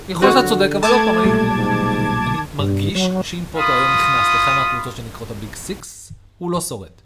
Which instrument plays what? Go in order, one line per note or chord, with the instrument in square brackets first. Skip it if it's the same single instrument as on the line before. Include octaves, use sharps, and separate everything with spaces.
[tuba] D3 [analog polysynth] F#4
[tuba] A3 [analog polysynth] A5 D6 G#6
[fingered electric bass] B1 A#2 G3
[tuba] G#2
[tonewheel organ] G2
F#3
[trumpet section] F4 B5 D#6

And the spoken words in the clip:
יכול להיות שאתה צודק, אבל עוד פעם, אני, אני, אני, אני מרגיש שאם פוטר היום נכנס לאחד מהקבוצות שנקראות ה Big Six, הוא לא שורד.